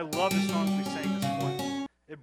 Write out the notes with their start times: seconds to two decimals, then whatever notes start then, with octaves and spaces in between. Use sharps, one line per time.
0.13 G4
0.31 G3
0.49 G3
0.67 G4
0.86 C#4
1.03 G3
1.22 C#3
1.40 F#4
1.59 C#4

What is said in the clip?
love the songs we sang this morning. It